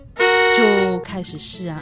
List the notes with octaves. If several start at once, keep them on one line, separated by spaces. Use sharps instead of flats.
F#4 A#4